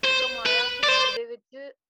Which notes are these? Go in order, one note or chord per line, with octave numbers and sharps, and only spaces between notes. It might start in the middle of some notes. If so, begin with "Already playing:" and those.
C5
B4
D5
C5